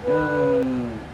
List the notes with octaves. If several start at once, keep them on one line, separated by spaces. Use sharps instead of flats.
B4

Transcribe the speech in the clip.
うん。